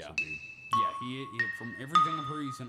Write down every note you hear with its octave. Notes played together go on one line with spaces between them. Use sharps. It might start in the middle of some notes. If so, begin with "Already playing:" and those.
E7
C#6
A#6
D#6